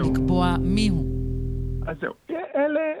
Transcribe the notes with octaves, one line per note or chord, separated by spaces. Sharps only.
E1 C3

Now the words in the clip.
לקבוע מיהו. אז זהו, אלה,